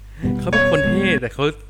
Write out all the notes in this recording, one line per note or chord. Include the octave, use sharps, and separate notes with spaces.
E2 B2 G3 B3
C#5
E2 B2 G#3 B3